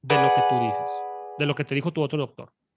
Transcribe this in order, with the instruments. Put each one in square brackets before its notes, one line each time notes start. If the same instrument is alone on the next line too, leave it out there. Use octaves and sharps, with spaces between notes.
[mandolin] G#4 B4 D5 F#5